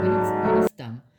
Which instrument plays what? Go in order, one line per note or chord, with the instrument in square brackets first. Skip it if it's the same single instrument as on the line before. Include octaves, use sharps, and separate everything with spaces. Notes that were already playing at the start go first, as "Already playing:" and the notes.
Already playing: [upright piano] G#2 F#3 A5
F#3 A3